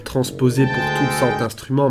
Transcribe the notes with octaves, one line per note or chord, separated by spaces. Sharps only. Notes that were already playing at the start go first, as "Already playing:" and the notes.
F#1
D2 G#3 G5 A5
A4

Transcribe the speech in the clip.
transposé pour toutes sortes d'instruments,